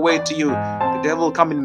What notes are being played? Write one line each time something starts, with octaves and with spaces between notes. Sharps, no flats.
D5
G#2
C4 A5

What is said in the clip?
way to you. The devil will come in